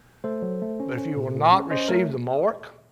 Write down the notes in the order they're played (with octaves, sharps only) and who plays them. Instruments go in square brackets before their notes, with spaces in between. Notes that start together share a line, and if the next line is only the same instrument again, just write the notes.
[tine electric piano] A3 A4 C5
F#3
A3
C#4
C#4
A#2
A#2
C#4
C#4 C5 D#5
A3 A#4 C#5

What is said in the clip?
But if you will not receive the mark,